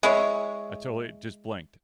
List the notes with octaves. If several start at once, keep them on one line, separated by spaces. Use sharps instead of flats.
G#3 E4 C#5